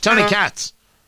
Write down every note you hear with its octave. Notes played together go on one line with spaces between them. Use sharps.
B3
G#3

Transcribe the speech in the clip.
Tony Katz.